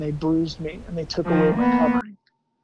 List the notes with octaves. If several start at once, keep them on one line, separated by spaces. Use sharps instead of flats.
D#3 F3
A#3 B3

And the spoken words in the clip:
they bruised me and they took away my covering.